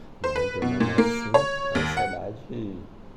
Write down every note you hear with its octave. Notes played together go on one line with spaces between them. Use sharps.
C5
B4
B2
A#2
A#3
C#5
D#2
F#5